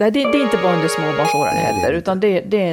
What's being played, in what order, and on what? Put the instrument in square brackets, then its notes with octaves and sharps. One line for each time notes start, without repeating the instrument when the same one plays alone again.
[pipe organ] G#4 A#4 C#5 [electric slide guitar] D5
[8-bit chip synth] G#5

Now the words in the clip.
Nej, det, det är inte bara under småbarnsåren det heller, det utan det, det, är